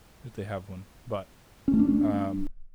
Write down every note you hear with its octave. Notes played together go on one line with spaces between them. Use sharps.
C#4
A3
D4